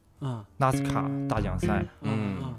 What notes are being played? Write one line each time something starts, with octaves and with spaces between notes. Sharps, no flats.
C#3
F1
D#2 G#2 F3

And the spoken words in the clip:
嗯。纳斯卡大奖赛，嗯嗯。